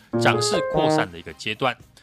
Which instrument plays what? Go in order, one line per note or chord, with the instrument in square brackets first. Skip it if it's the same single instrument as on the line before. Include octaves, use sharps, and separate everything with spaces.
[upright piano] A#2
G#4
C5
[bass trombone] D#3 [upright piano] D#4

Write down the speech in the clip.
涨势扩散的一个阶段，